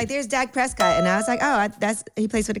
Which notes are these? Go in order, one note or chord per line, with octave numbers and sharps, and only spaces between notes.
E5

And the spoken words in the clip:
like, "There's Dak Prescott," and I was like, "Oh, I, that's he plays for the